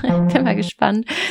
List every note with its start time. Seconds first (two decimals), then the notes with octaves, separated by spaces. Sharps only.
0.09 F3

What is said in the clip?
ich bin mal gespannt.